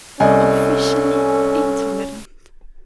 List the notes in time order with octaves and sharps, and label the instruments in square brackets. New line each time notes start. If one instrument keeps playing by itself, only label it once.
[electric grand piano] C2 [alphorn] C#4 [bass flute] A4 [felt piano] D5 D#5 G#5